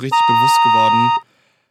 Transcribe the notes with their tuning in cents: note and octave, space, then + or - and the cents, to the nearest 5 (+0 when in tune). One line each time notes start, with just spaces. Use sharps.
A#5 -5 D#6 +0